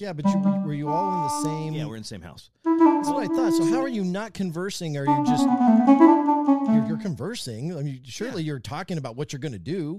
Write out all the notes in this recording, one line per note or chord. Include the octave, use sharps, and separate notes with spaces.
G3
G3
D4
E4
E4
D4
D4
E4
D4
B3
C#4
B3
B3
A3
B3
C#4
E4
D4
D4
C#4
A3